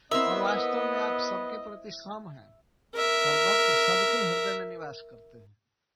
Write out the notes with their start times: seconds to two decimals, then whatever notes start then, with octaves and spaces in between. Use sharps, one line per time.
0.11 B3 C4 E4 A#4 D#5 E5
2.95 A#4 E5